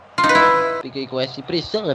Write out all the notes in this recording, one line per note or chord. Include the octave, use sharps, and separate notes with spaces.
F4
D#4
B4
E4